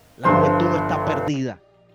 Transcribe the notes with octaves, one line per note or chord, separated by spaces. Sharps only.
G1 G2 F3 C5 C6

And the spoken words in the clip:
La juventud no está perdida.